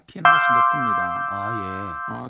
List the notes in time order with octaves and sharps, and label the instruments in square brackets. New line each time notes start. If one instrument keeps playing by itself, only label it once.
[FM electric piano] F5 C6 D6 E6 G6